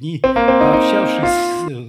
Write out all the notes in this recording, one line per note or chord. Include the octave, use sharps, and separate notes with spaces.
C4
A#3
C4
D#4
D#4
F4